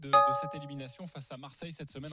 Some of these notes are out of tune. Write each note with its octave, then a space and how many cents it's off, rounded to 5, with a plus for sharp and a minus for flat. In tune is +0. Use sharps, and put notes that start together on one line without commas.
C#5 +40 G#5 +0 D#6 +0